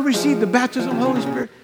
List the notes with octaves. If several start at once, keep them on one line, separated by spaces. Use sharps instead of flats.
F3 G#3
F3
C3 D#3
C#3 F3
A#2 C#3
A#2 C#3